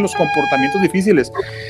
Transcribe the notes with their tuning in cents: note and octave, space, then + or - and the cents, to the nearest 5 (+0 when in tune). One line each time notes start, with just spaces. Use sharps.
G#5 -35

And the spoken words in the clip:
los comportamientos difíciles.